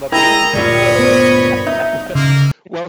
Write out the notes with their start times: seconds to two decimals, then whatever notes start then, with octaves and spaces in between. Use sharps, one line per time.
0.12 G#3 E4 A#4 D#5 G5 A#5 E6
0.53 D2 G2 A#2 C#5 D#5 B5
0.95 B3 B4 C5
1.67 D#4 E5
2.15 C#3 A#3